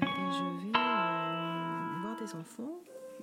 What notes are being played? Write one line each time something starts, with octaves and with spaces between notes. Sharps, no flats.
C#4 C#6
E4 A#4 A5 C6 E6